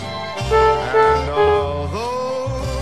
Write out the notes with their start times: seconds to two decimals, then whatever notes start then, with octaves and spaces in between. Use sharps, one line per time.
0.51 A4
0.93 A4
1.37 G#4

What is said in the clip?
And although